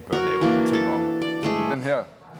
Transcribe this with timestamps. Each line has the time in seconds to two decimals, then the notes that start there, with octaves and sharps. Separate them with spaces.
0.13 F#4 A#4 C#5
0.41 E3 A#3 D4 D6
0.73 A4 A5
1.22 D5
1.43 G#3 A3 G#4